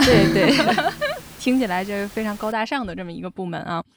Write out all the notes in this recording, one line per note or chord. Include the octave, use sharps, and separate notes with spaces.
D#3 E3 A#3 E4 G4